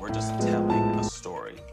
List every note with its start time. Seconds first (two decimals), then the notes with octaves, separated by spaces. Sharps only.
0.09 A2
0.39 F3 G#3 B3
0.70 A2 A5